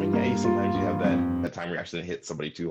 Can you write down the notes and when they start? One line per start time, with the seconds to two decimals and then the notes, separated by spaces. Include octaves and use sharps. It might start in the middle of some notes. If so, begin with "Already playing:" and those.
Already playing: G2 G3 F4
0.13 A#3
0.44 F4
0.75 G2
1.04 F2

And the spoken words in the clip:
I mean, yeah, you, sometimes you have that, that time where you hit somebody too